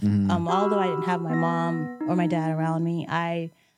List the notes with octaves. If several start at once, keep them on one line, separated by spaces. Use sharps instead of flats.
F#4 G4 B5 E6 F6
B3 A#6
D#4